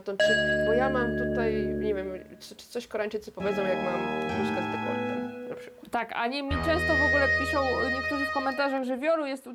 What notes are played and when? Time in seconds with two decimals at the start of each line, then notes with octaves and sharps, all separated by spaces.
0.20 D2 D#5 G#6
3.40 D#2 G3 E5 G#5
4.29 A2 D#4 G4 G5 A5
4.82 B3 B4
6.51 E2 D#5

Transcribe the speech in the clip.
to, czy, bo ja mam tutaj, nie wiem, czy, czy coś Koreańczycy powiedzą, jak mam bluzkę z dekoltem na przykład. Tak, a nie mi często w ogóle piszą niektórzy w komentarzach, że Wiolu jest u